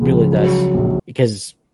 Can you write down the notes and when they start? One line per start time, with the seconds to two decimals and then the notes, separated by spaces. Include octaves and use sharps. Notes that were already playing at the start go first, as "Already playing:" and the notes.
Already playing: C#2 F3
0.32 F#3
0.75 A#1